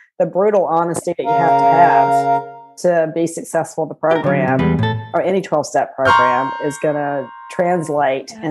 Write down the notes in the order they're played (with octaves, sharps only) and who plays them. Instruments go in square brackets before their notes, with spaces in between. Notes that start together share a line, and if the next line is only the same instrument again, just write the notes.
[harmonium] C#3 A#4 F5 A#5
[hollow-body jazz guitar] G4 A#4
D3 F#3
C3
E2 G3 G#3 B4
A2 A4
[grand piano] A#5 C6 C#6 F6 G6